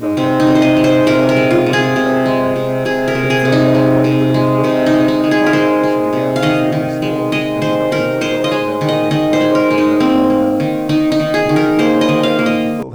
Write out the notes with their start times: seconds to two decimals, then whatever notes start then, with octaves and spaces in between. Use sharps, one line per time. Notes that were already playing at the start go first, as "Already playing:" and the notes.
Already playing: G#3 D#4
0.17 C3 C4
0.40 D#4
0.47 C3
0.55 C5
0.62 D#5
0.77 G#3
0.84 C5
1.06 C3 A#4
1.29 A#4
1.37 G#3
1.51 F4
1.66 C3
1.73 G#4
1.96 C3
2.26 G#3
2.56 C3
2.85 C3 G#4
3.08 A#4
3.15 C3
3.30 G#4
3.45 C3
3.52 D#4
3.75 G#3
4.04 C3
4.34 G#3
4.64 C3 D#4
4.86 D#4
4.94 G#3
5.08 D#4
5.24 G#3
5.31 G#4
5.46 A#4
5.53 G#3 C5
5.83 G#3
6.13 C3
6.36 F5
6.43 D#3 D#5
6.72 D#3
7.02 G#3
7.32 G#3 D#5
7.62 D#3 C5
7.92 D#3 A#4
8.21 G#3 C5
8.44 D#5
8.51 G#3
8.81 D#3
8.89 D#5
9.11 D#3 D#5
9.33 C5
9.41 G#3
9.55 A#4
9.71 G#3
9.78 D#4
10.00 A#3 C4
10.30 A#3
10.60 D#3
10.89 D#3 D#4
11.12 D#4
11.20 D#3
11.34 G#4
11.49 D#3
11.56 A#4
11.79 A#3 C5
12.01 D#5
12.09 D#3
12.23 F5
12.39 A#3
12.46 D#5